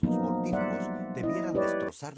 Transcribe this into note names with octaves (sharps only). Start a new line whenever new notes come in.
F3 F#3 A#3 B3 D#4
G3 C5 D5 E5 F#5
E4 D#5
G4 B4 C#5 D5